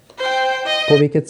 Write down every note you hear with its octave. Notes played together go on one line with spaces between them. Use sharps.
C5 G5
D#5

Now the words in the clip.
På vilket